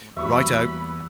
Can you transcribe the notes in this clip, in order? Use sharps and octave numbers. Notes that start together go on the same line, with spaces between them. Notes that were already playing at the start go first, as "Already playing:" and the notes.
E2 F#3 G3 A#3 E5 B5 C#6 D#6